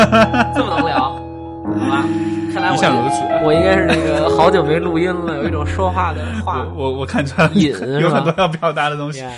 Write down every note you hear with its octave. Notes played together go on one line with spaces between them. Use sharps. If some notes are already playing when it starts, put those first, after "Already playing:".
Already playing: E2 B2
G#5
G#5
G#2 E3
G5
G#5
F5
E5
E2 C#3 E3 E5
D#5
C#5
G#4
F#4
F2 D3